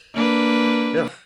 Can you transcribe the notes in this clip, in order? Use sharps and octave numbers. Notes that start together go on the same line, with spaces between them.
A#3 D4 B4